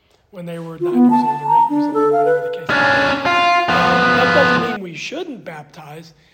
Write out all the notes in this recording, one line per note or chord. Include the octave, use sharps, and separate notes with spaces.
F4
B3
A5
A5
A#5
D4
A4
F5
B4
C#4 D4
F4
F3 B3